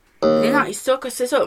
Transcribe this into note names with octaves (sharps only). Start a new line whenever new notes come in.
D#2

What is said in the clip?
mais non, ça, que c'est ça?